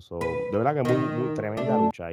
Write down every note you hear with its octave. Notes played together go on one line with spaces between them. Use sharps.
B4
D#3 D#4
A3 D4